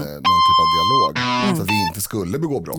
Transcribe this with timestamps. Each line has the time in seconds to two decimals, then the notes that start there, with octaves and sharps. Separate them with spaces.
0.26 C6
1.16 B2
1.69 A5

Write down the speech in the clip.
Eh, någon typ av dialog. Så att vi inte skulle begå brott.